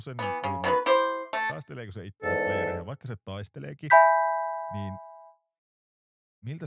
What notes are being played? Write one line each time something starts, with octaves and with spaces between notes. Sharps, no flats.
E3 B3
C#3
B2 D#3 E4 B4
E4 G4 C5
A3
E2 G#2 A4
E5 G#5 B5 G6 B6